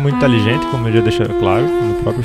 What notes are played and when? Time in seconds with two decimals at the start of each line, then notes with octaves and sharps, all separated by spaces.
0.10 B3
0.50 E4
0.89 F4
1.28 F4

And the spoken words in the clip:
muito inteligente, como ele já deixa claro no próprio